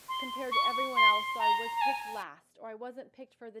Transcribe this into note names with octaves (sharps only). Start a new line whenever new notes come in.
C6
C#6
C6
A#5
A#5
G#5